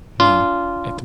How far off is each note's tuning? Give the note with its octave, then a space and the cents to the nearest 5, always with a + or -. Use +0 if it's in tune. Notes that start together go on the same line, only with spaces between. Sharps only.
D4 -40 F4 -10